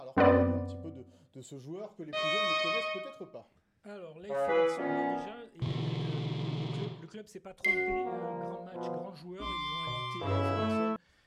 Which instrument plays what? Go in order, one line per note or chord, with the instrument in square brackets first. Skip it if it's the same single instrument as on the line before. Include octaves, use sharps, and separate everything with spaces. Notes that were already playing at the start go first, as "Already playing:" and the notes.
[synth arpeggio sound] F#2 B3 C4 D5
[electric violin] D#5 C#6
[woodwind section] C#3
E3 G#4 B4
F2 A#2 E3 B3 C#4
[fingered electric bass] B2 D3 E3
[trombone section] F#2 F#4 [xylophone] C7
[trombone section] F3 G3 A#3
B2 F3
[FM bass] A#1 [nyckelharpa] C6 D6
[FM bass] B2
[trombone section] B1 C#3 [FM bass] G2 [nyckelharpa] E4 E5
[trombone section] A3